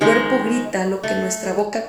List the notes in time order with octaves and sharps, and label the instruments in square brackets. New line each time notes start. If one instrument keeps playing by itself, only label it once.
[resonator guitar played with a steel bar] D#3 F3 G#3
A3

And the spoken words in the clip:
cuerpo grita lo que nuestra boca